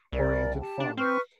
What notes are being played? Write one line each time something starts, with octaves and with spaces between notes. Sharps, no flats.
C2 A#4 D5
G4 A5
D4
C4 B4 C#6 F6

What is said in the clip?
oriented fun.